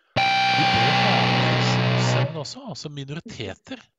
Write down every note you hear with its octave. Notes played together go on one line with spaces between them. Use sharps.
B1 G5